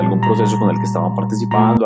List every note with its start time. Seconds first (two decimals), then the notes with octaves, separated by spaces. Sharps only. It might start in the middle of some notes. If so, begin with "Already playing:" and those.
Already playing: A#2 G3 A5
0.23 A#5
1.51 A#2 A3 A#5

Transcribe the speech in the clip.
algún proceso con el que estaban participando,